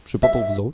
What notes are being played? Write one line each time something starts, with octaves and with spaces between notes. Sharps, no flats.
E5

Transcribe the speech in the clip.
Je sais pas pour vous autres.